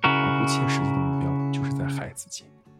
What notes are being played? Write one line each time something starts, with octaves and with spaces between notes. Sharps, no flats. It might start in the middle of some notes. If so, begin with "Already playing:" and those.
C#3 E4 F#4 A#4